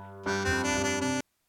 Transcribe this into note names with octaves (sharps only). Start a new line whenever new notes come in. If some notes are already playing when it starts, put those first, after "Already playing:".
Already playing: G2
G2 G3
C4
F2
D4
G2
D4
C3 D4